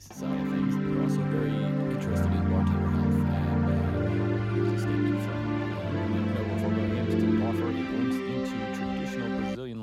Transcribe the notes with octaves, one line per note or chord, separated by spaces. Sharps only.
D3 G3 C4
F2 D3 G3 A#3
A2 G3 D4 F4
G2 F3 A3 E4
G3 C4 G4